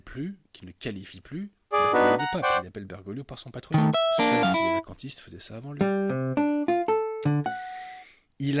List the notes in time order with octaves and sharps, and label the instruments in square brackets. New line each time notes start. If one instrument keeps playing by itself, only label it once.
[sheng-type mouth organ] G#4 D5
B3 D4 D#4 F#4 B4
F#5 A#5
C5 D5 F#5 G5 C#6
[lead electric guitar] D#3 A3
E5
A#3 D4
F#2 F5
E4
[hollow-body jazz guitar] G3
C3
D4
F4
A4
D3
F#5